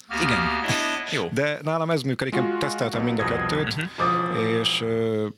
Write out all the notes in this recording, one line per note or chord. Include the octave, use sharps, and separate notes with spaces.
D2 A#3 B3 F#4 G4 F6
B3 D4 E4 C#5 D#5 E5
G#3 F4 F#4
B1 B2
C2 F2 B2 D#6 G#6 A#6
E1 F3 D6 D#6 A6